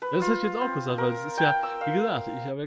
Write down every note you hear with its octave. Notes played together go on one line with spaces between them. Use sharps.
B4
F4
C4
A#4
G5
E6
F5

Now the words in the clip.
Das hätte ich jetzt auch gesagt, weil es ist ja, wie gesagt, ich habe ja